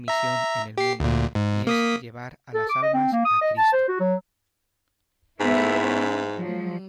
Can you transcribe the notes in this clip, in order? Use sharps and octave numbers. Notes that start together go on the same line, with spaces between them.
E5 A#5
G4 C7
D2 A#2
G#2
A#3 D#6 B6
A4
D6
D#5
C4
A#3
D#6
D#5
A5
C5
F#4
F#3
G#2 B3 E4 E5
F3 F#3